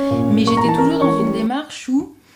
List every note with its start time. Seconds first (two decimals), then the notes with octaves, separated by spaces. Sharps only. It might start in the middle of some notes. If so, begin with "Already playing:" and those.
Already playing: C#4 C#5
0.11 A#2
0.30 A#2
0.47 A#3 C#6
0.57 A#5
0.65 E3 A5
0.78 C#4 A#4 A#5
1.01 E3 C#5 C#6
1.19 G3